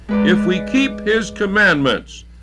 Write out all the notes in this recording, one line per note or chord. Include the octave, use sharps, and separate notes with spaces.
G#3 B4 D5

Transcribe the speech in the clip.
if we keep his commandments.